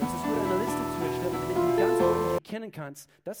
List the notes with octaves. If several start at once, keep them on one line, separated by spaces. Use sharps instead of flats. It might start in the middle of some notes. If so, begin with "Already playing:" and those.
E2 B3
D4
B2
E4
E2 D4
B2
E2 E4
F4
B2
A4
E2 C5